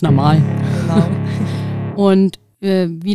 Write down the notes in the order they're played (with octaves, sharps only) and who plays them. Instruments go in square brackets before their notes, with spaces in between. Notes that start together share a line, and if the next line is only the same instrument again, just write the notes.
[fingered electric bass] G#2 C#3 F3 G#3